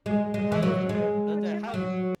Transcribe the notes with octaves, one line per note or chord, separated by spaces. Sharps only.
G#3
G#3
E3
F#3
G#3
F#3